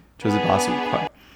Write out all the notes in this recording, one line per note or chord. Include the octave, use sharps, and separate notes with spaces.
B3 D4 G#4 B4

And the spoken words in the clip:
就是八十五块。